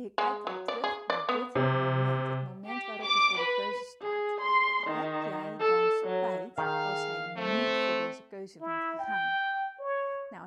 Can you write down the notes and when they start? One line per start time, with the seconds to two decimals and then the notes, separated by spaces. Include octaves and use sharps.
0.18 G#3
0.47 F#3
0.68 D5
0.84 G#4
1.10 D5
1.29 B3
1.55 C3
2.65 G4
3.02 D6
3.37 B4
4.01 G#4
4.41 C6
4.87 D#3
5.59 A4
6.03 F#3
6.58 D#3 G#4 F5
7.37 A3 C4
8.61 E4
8.99 G5
9.79 C#5